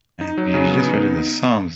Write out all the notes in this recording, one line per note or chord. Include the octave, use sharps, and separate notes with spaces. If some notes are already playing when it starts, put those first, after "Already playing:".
D#4
F#3
C#3
B3
D#4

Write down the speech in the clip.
And we just read in the Psalms